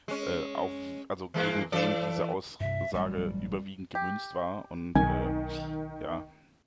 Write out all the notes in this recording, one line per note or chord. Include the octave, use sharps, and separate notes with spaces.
G#3 C#4
E3 G#3 A#3
E3 A4 D5
G2 C3 E5
A1 G2 F#3 G3
G4
B1 D#3 G#5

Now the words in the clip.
äh, auf, also gegen wen diese Aussage überwiegend gemünzt war und äh, ja,